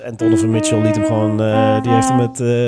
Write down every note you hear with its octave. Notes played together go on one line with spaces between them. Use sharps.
E4
D#4
C4
C4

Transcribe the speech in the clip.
En Donovan Mitchell liet hem gewoon, eh, die heeft hem, het, eh,